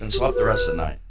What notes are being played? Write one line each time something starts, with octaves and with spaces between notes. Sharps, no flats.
G4
F#4
G4
B4